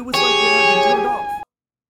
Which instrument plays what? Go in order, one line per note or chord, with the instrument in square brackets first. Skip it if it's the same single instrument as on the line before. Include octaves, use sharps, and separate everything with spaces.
[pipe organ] G4 G#4 [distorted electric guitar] C#5 [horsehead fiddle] G#5